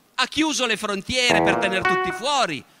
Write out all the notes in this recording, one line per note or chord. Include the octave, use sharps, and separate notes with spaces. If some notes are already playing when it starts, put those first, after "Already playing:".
E2
A#2
F#4